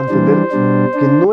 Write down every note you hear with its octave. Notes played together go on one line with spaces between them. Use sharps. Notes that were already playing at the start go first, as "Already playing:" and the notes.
Already playing: C5
E3 G3 D4
B2 G3 D4
D4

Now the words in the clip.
entender que no